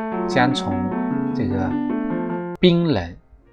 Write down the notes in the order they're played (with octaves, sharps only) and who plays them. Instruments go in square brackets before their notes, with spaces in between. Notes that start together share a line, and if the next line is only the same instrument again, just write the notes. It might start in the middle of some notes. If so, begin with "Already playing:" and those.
Already playing: [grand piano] A3
[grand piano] F#3 [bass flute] F4
[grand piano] F#3
[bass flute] D4
[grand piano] F#3 [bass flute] A3
[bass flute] B3
[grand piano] F#3
[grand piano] A3 [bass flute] B3
[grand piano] C#3
C#3
D4
D4
A3
F3
F3